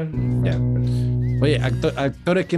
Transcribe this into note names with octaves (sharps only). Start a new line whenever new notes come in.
B1 B2